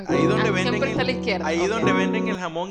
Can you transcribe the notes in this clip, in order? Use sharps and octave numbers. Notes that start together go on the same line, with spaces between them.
E2 C#3 F#3 B3 F#4
E2 B2 F#3
B2 F#3 C#4 F#4 A#4